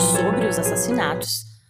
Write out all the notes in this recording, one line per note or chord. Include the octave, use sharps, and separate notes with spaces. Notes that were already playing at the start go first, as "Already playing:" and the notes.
Already playing: B1 A2 F3 B4
A4 C#5
B4
A4 C#5
G#4
G#4 B4